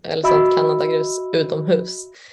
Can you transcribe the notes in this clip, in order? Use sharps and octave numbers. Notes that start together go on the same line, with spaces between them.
F#4 D#5 E5 B5 E6